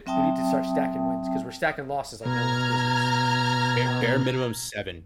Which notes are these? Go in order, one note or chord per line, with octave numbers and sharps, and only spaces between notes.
F#3 C4 E5 G5 A5 D#6
B2 A#5 F6 G#6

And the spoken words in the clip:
We need to start stacking wins because we're stacking losses like no one's business. Bare, um, bare, minimum seven.